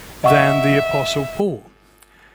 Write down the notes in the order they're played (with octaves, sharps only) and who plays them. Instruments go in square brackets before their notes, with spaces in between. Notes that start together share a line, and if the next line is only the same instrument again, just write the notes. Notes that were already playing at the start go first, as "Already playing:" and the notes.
[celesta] D#5 F#5 C#6 [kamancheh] E5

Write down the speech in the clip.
than the Apostle Paul?